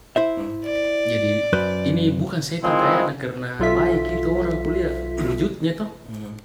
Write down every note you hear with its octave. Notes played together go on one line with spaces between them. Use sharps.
E4 C5 E5
D5
F#2 B4 C5
D#3 F3 G#3 C4 E4
B1 F#3 F4 A4 E5 B6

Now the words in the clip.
Hmm. Jadi ini bukan setan kayak anak karena baik itu orang kuliah wujudnya tuh Hmm.